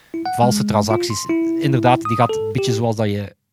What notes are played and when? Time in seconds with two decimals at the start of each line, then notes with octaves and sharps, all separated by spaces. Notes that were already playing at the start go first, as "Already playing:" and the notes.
0.14 E4
0.26 F#5
0.43 G#3
0.91 F4
1.10 C6
1.29 E4
2.05 D#6
2.29 A4
2.58 G4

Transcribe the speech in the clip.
valse transacties. Inderdaad, die gaat een beetje zoals dat je